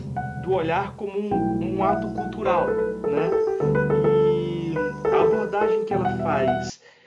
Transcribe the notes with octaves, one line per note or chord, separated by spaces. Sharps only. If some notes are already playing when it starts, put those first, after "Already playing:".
Already playing: E1 D2 C3 G3 B3
F#5
B1 A2 E3 G3 G5
E5
F#5
F#5
C5
B4
A4
B4
A4
A4
G4
A4
G4
D2 D3 G3 B3 A4
B4
A4
A4
B4
A4
G4
A4
B4
A4
E2 B2 G3 B3 G5
F#5
E5
E5
F#5